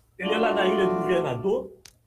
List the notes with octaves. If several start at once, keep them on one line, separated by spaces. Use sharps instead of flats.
A3 D4 F4 F#4 D5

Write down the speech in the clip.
Ele é lá da Ilha do Governador.